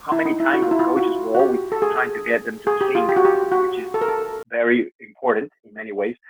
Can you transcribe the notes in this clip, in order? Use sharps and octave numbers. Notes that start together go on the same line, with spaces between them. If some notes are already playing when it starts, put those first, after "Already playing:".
E4
D#4
E4
F#4
F4
E4
F4
F#4
F#4
G4
A4
G#4
G#4
G4
F4
G4
F#4
G4
F#4
A4
A#4
A4